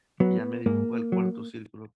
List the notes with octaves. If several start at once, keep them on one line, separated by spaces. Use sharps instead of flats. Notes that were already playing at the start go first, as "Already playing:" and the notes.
F#3 B3
G#2 A#3
F#3